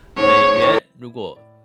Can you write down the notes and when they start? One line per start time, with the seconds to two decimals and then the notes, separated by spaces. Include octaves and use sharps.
0.17 G#2 C#5
0.62 A2